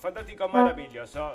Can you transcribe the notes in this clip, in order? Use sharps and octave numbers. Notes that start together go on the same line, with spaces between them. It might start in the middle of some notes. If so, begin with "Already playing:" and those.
B3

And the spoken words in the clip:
Fantástico, maravilloso.